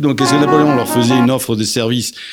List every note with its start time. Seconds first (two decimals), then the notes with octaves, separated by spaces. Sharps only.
0.19 F#4
0.25 A#2 F#3 C#4 F4
0.47 F#4
0.68 F4
0.89 D#4
1.10 F#3 C#4 F4